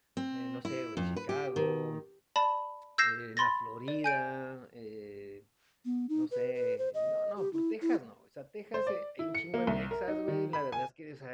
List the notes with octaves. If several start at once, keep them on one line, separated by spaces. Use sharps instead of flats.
C4
E4
F2
B4
G4
D#3
D5 A5 B5
E6 G6 G#6 A#6 C7 E7
B5 C6 A6 A#6
D5
G#5 G6 D7
B3
D#4
B4
B4
C5
D#5
G4
E4
E4
C5
D5
E4
C#7
A#3
C2
A#4
D#4
D#3
B5
G#5